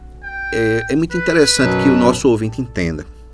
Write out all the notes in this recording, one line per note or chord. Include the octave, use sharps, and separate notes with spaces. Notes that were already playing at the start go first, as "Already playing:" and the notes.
G5
B4
F#2 B2 F#3